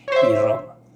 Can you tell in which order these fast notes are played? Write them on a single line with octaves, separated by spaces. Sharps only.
C#5 C5 E5